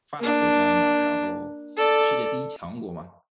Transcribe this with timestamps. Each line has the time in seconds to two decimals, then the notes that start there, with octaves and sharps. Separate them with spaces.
0.20 A#3 D4
1.76 A4 D5